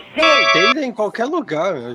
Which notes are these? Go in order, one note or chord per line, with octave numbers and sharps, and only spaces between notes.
C#5 E5 D6